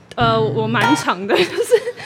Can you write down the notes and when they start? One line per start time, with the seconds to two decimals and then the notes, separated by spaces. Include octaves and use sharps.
0.21 B2 D3
0.81 G3 A#4